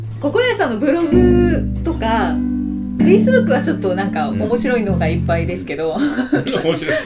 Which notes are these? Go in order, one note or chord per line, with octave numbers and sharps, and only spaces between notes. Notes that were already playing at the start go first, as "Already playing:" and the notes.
Already playing: A2
C2 A#2 G3 B3 D4
A2 F#3 A3 D4
E2 C3 F3 A3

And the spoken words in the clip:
心屋さんのブログとかフェイスブックはちょっとなんかうん。面白いのがいっぱいですけど、 面白い。